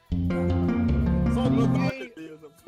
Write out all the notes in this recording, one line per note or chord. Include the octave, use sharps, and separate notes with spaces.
F2
F3
F2
A#3
C#2
F3
A#3
C3
F3